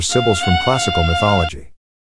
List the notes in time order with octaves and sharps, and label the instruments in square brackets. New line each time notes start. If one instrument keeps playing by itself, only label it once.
[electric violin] F5
F#5
F5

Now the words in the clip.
sibyls from classical mythology.